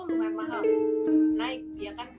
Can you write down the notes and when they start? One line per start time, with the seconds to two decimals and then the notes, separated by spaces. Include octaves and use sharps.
0.09 E4
0.42 D#4
0.53 G#4
0.64 A4
1.07 D#4